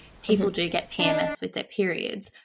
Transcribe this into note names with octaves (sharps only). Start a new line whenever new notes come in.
D4 D#5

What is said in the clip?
people mm-hmm. do get PMS with their periods.